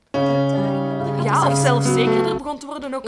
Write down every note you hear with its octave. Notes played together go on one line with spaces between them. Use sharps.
C#3 C#4
G3
C#3
C#3
F#3 B3
A3